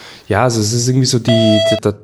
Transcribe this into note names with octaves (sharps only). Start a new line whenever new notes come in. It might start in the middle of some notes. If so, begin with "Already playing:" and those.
E5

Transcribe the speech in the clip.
ja, also es ist irgendwie so die, die,